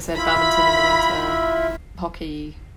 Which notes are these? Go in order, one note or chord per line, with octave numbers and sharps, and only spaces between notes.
E4 F4 E5 B5